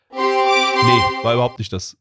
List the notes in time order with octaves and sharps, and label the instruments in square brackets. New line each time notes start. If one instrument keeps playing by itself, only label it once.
[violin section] C4 G4 C6
D6
C6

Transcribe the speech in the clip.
Nee, war überhaupt nicht das.